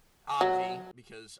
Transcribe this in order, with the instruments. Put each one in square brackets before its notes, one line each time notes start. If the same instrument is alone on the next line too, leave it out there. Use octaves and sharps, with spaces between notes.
[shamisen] F#3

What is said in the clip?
obvi because